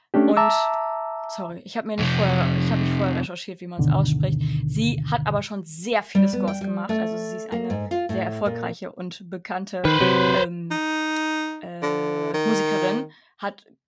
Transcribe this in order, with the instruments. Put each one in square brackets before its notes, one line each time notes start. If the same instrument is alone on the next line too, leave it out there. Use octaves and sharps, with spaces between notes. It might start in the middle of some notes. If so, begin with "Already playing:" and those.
[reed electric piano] A3 C#4 D4 G4
E5 A5 A#5 D6 E6
[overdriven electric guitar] F2 C3
[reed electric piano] D2 G2 B2 D3 D#3
[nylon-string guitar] G3
B3
G5
G3
A3
A#3
G#2
F4
A2
A#2
[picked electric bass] D#3 [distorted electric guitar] B4 C5
[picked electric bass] C3 F#3
[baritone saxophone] D#4
D3
D#3